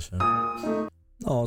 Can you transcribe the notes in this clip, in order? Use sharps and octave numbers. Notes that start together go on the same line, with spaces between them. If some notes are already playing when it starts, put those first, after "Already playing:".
A#2 D#6
A3 D#4